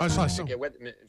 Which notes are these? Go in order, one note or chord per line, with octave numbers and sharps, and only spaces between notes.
F2 D#3